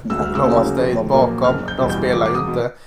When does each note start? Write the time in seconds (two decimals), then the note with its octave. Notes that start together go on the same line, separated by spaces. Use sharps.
0.10 D2 E6
0.22 F6
0.35 E6
0.43 C#3 F#3 A#3
0.77 A#1
1.11 A#2 F#3 A#3
1.44 F#1 F6
1.68 G6
1.78 E2 B2 G3
1.89 G6
2.12 E1 D6
2.25 D6
2.35 D#6
2.47 B2